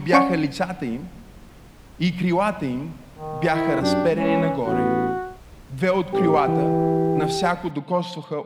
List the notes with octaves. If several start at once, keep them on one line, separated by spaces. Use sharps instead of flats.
C#4 C#5 D5 F#5 C#6 C#7
D#3
E4
F#2 D4 G4
E3 G#3 C#4
A1 B3 F#4
A1 G4
E3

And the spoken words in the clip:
бяха лицата им и крилата им бяха разперени нагоре. Две от крилата на всяко докосваха